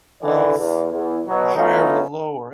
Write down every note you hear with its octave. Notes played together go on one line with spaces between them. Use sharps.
D3 E3
E2
E2
B2 F#3
F#3 A3 B3 C#4 D#4 F4